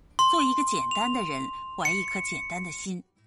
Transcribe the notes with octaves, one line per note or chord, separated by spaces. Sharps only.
C6
F7
C#7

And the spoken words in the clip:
做一个简单的人，怀一颗简单的心，